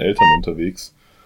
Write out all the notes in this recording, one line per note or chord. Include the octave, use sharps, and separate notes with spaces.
A#5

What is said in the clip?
Eltern unterwegs.